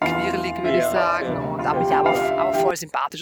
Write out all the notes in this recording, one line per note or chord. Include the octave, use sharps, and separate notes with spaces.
F1 E2 E3 F4 F5
E5
D5
E1 D2 C3 F3
F4 F5
G4 G5
G4 G5
F4 F5
E5
E5
E3 G4 G5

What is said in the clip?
quirlig, würde ja, ich sagen, sehr, und aber, ja, aber, aber voll sympathisch.